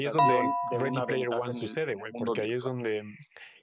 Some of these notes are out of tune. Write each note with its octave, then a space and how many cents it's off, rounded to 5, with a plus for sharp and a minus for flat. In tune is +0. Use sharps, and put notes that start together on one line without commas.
F5 +0 B5 +0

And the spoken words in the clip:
Y ahí es donde Ready Player One sucede, güey, porque ahí es donde.